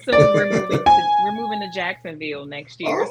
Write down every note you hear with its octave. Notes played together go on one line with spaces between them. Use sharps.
D5
G#5